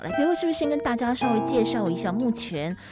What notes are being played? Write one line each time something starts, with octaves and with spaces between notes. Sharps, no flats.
E5 G5
A#4
C3 A#3 E4 A#4 G#5